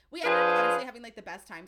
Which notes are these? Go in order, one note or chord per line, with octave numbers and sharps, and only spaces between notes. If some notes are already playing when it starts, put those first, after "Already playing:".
F3 D4 G#4 B4 C5 F5